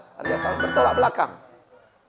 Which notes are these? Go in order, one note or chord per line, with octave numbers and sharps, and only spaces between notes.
E2 C#3 E3 C4 A6
G#6
E2 C#3 E3 C4 F#6
E6
C3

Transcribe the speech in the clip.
Raja Salman bertolak belakang.